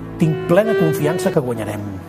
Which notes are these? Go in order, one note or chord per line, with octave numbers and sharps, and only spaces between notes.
F#4
G4
F#4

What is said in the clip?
Tinc plena confiança que guanyarem